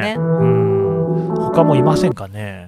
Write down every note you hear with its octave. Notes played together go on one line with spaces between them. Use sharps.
E3
G4
G4
E3
F#3
A3
D4
F#3